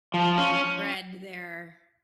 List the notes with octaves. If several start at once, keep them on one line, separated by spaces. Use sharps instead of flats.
F3
C#4